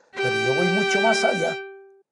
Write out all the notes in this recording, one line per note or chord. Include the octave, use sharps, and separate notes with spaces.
G4 G5